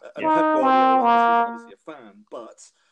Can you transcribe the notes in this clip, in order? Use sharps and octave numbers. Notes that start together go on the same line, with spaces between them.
D#4
C4
A#3